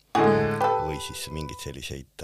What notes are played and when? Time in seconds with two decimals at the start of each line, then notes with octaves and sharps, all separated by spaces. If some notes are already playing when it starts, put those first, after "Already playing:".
0.15 A2 D3 G#3 F#4 G#4
0.61 G4 A4 B4